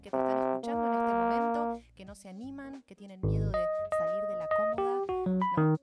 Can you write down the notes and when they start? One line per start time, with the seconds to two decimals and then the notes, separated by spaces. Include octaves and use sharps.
0.13 C3
0.64 A#3
3.23 G#1
3.54 D#5
3.92 D#5
4.51 D#5
4.78 G4
5.09 F#4
5.26 F#3
5.42 B5
5.57 D#3